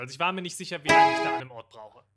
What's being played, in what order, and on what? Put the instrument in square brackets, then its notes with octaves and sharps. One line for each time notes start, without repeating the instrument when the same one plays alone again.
[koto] E4 [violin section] G#4 G#5